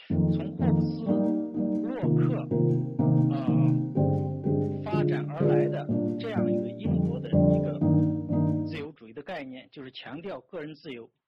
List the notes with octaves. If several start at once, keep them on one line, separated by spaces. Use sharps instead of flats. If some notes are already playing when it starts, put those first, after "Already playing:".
F2 D#3 A#3
F2 D#3 A#3
G3 A#3 D#4
G3 A#3 D#4
C3 D#3 A#3 F4 A#4
C3 D#3 A#3 F4 A#4
C3 D#3 A#3 D#4
C3 D#3 A#3 D#4
G2 D3 G#3 C4 G4
G2 D3 G#3 C4 G4
D3 G#3 D4 F4
D3 G#3 D4 F4
A#2 G3 D4 F4
A#2 G3 D4 F4
F2 D3 G3 D4
F2 D3 G3 D4
G2 D#3 A#3 D#4
G2 D#3 A#3 D#4